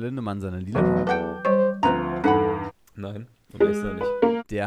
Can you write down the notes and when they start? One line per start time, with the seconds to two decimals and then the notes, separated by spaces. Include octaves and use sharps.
0.75 F1 B2 E3 F#3 F#4
1.07 E2 A4 B4 F#5 G5 D6 G6
1.45 G3 G4 C5 C#5 C#6
1.83 D2 F3 C4 F4 B4 A#5
2.24 E2 G2 D#4 A4 B4 F#5 B5
3.60 G#3
4.01 B4
4.22 A#3